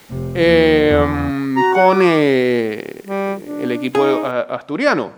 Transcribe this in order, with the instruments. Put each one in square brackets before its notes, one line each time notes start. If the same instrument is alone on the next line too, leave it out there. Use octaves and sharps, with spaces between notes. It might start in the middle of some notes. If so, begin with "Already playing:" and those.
[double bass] F1 C3
D#2 F3
E2
[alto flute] F#4 [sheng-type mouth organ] A#5
[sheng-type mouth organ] F#5
D6
[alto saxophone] G3
D4
[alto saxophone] D#4 [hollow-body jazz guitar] G#4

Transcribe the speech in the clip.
eh, con eh, el equipo asturiano.